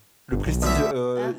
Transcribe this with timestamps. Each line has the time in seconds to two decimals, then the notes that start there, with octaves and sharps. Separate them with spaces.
0.32 G1
0.46 B1
0.62 D2 E5